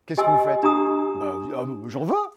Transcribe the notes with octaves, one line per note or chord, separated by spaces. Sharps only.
G4 D#5 G#5 C6 E6
D4 G4 A#5 D#6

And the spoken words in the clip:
Qu'est-ce que vous faites? Bah, ah, bah, j'en veux